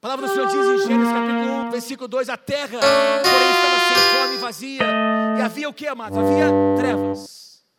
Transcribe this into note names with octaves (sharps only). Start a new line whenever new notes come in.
G4
A#3
A3 C#4 D4
F4 F#4 D#5
G4 B4
A3 D#5
G2